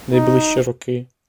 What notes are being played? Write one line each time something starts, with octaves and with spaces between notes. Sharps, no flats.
D#4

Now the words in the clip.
найближчі роки,